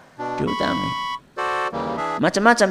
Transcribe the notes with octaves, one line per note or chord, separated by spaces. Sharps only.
B2 D4
B5 C#6
F#4 A4 C5 D5
D#2 C#3 E3 G3 A#3
E3 D4 G#4 E5